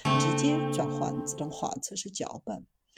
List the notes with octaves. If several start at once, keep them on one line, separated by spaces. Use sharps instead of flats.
C#3 A3 A#3 C4 D4